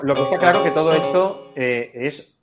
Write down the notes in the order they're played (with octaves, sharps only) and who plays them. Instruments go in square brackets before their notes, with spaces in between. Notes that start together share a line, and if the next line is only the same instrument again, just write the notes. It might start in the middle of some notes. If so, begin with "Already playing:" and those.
[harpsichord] C3 [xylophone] G#4 C#5 G5 C#6
[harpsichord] C3
[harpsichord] C#3 [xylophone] G#4 C#5 G5 C#6
[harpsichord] F3 [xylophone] G#4 C#5 G5 C#6
[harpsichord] C#3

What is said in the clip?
lo que está claro que todo esto es